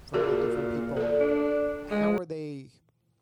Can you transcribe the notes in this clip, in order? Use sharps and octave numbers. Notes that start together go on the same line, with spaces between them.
A#2 F#4 G#4 A#4
A4 D5
D4
G#3